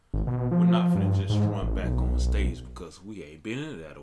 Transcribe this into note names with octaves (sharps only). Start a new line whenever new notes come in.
G#1
B2
F3
G2
G#2
A1
B1